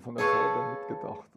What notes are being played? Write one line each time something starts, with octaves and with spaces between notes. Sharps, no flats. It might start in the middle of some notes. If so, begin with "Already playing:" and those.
G#4 A4 B4 C#5 F5 A5